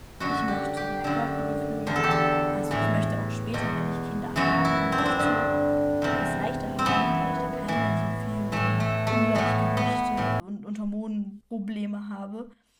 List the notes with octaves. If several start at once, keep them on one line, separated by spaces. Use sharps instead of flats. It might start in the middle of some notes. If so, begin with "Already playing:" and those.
F#2 D3 F#4
G4
G4
F#2 D3
E2 D3
A4
G4
A4
A2 E3
E2 B2
F#2 E3 F#4
E4
C4
D4
C4
G2 D3
E2 C3 E3
C4
F#2 E3 B3
A2 E3
A2 E3 A3
A3
A3
A2 E3 B3
B3
A2 E3